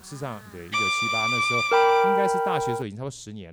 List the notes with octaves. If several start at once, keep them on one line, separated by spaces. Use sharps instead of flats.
D6
A#4 G5 B5